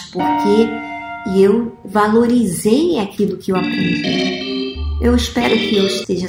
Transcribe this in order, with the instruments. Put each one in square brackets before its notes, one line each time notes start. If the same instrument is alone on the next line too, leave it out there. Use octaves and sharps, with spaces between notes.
[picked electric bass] D4 [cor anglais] F5 [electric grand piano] F#5 A#5
[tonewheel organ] E3 A#3 D4
F#3 G3 C4 F#4 D#5 F5
C4 G4
D2
G3 A3 A#3 D#4 G4 A4
A3 F#4 G#4 A#4 D5